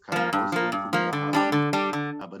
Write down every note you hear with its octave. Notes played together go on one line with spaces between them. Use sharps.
F3 A#3
G2
F3 A#3
G2
F3 A#3
D3
G3 D4 G4
D3
G3 D4 G4
D3